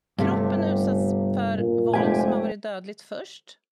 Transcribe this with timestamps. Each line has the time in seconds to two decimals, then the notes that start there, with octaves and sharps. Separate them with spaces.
0.18 G1 G2 C3 A3
1.57 A#2
1.94 F1 G#3 G4 G#5